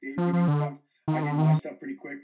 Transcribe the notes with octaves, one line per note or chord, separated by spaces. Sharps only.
F3
F3
D3
D#3
D3
D#3